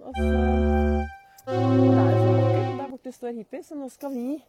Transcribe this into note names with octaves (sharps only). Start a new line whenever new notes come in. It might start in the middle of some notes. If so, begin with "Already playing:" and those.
D2 G5
A2 C4 F#4